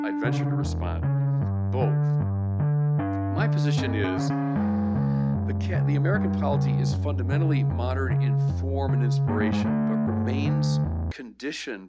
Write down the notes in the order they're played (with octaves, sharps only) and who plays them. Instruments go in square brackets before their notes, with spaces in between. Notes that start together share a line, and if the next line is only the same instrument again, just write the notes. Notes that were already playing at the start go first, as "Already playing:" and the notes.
Already playing: [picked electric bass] D4
C#3
E2
C#3
G2
D3
G2
D3
G2 D4
D3
G2 C4
C#4
D3
C#4
F#2 G#3
C#3
F#2
C#3
F#2 G3
C#3
F#2
C#3
F2
C#3
F2
C#3
G2 A#3
A3
G#3
D3 A3
G2
D3
E2